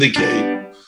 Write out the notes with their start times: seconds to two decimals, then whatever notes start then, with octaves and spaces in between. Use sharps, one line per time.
0.16 D4
0.19 G3
0.21 B3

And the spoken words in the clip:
the K,